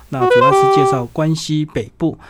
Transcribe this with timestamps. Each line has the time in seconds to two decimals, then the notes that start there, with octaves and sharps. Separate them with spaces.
0.20 F#4
0.31 B4
0.41 C5
0.51 G4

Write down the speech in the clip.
那主要是介绍关西北部。